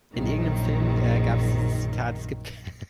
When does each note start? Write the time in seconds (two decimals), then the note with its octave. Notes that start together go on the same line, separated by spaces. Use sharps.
0.16 A#1 F#2 D#3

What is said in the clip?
in irgendeinem Film äh, gab es dieses Zitat, es gibt,